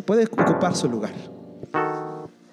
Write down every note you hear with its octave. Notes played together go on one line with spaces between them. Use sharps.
G2 B2 F3 A3 C#4 D4
D#3 F#4 A4